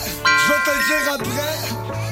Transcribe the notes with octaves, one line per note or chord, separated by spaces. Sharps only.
C6 F6 G6 B6 D7
A#6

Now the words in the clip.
je vais te le dire après.